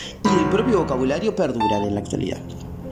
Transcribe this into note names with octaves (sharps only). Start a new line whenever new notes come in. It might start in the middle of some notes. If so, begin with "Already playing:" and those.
G#2 D#3 F#3 B5
A5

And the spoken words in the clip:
y del propio vocabulario perduran en la actualidad.